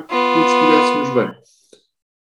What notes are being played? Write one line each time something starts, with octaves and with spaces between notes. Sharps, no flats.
B3 F4